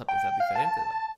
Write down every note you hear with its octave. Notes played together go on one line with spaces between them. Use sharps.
G5
F5
A5